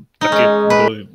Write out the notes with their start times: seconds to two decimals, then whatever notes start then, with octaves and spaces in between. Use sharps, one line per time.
0.21 D#4
0.32 G#3 C#4
0.70 B4